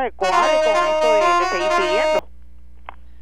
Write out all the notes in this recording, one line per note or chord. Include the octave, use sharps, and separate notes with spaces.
F#4
F4
D#4
D#4
F4
D#4
D#4
F4
F#4
D#4
F4
D#4